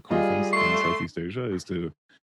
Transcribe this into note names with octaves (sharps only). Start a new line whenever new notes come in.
G3 F4 G#4 D#5
A3 C6 C#6 C7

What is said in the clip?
conference in Southeast Asia is to